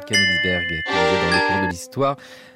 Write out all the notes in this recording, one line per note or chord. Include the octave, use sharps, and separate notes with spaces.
A6 C7 F#7
D4 G4 A#4
A5 G#6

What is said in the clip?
Königsberg qui disait dans le cours de l'histoire